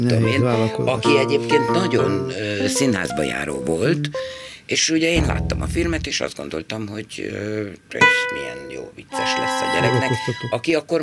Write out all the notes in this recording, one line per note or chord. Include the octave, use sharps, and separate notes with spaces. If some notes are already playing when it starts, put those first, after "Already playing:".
C5
A3
A#2
A#4
A#2
C3
C4
B4
F5
B4
D3
C5
B1 E2
B4
C4 A5 B5 G#6 B6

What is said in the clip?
tudom én, aki egyébként nagyon ö, színházba járó volt, és ugye én láttam a filmet, és azt gondoltam, hogy ez milyen jó vicces lesz a gyereknek, aki akkor